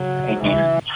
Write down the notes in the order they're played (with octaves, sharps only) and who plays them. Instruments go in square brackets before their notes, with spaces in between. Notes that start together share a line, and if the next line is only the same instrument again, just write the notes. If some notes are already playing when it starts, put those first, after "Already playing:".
Already playing: [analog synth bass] C#3 [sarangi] F#3
[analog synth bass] C#3 [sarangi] E3